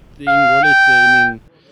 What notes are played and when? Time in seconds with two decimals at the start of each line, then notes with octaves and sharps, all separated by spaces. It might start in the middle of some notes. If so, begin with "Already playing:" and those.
0.28 F5
0.63 G5